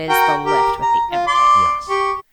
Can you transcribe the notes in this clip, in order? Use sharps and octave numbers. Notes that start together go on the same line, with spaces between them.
F#4 A#4 G5
G4 A#4
A#5
F4
D5 C6 D6
G4 C#6